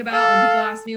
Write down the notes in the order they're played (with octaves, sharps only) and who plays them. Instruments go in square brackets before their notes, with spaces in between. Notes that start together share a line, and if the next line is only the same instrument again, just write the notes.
[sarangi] A4 [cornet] F5